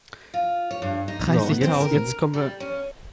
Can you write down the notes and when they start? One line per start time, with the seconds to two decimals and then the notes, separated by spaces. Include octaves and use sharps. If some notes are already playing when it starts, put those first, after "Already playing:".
0.34 F4
0.71 C#5
0.82 G2
1.08 D#4
1.43 B3
1.61 C4
1.80 A#4
2.34 G3
2.60 C#4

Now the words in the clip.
So, und jetzt, 30.000. jetzt kommen wir,